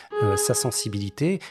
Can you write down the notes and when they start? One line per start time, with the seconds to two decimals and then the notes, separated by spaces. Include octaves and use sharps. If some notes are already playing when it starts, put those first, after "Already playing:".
0.12 G#4